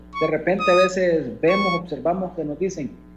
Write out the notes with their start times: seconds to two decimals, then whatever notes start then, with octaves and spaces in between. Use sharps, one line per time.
0.14 C#6
0.60 D#6
1.49 C#6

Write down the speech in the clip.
de repente a veces vemos, observamos que nos dicen